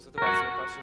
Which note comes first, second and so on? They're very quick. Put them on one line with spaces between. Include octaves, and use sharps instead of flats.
A#4 F#4 F#5